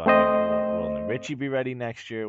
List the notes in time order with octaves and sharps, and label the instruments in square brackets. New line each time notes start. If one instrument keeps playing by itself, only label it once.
[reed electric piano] A3 C4 C5 D#5